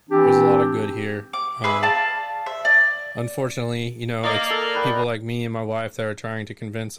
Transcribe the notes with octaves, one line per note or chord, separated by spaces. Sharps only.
E3 C4 D4 G4
D6
G#4 B4 E5
D5 F5 A5
E5
D5
A#3 D5 D#5
A4
B4 G5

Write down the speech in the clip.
There's a lot of good here. Um, unfortunately, you know, it's people like me and my wife that are trying to convince